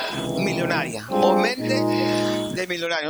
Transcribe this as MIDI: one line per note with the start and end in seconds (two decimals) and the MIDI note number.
0.12 0.91 37
0.12 0.91 48
0.12 0.91 51
0.12 0.91 52
1.11 1.46 55
1.11 1.46 56
1.11 1.46 60
1.11 1.46 62
1.11 1.46 65
1.11 1.46 68
1.60 2.61 46
1.60 2.61 56
1.60 2.61 63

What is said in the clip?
Millonaria o Mente de Millonario.